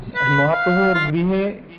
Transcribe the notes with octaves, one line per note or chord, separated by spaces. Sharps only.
B4
F5
F4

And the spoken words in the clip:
মহাপ্রভু ওর গৃহে